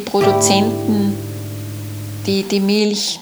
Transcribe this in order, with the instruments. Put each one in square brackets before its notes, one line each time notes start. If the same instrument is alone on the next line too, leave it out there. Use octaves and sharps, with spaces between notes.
[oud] D2 E4 G4 [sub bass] G#2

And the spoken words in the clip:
Produzenten, die die Milch,